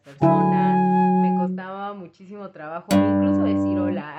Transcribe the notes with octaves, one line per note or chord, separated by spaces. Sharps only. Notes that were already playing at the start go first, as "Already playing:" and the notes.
D3 F#3 E4 G#5
G2